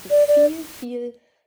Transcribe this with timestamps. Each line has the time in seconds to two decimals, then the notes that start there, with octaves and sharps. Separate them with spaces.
0.10 D5
0.28 D5